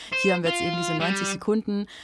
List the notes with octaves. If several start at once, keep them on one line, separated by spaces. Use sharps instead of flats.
C5
F4
G3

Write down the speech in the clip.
Hier haben wir jetzt eben diese 90 Sekunden,